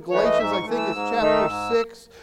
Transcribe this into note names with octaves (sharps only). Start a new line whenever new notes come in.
E3 A3 C#5
D#5
G#2 E5
C#6
E3 A3
E6
G#2
D#3 A3 D#4
G#2